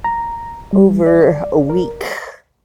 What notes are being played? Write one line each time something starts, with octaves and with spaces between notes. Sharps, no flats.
A#5
G3
D5
A#4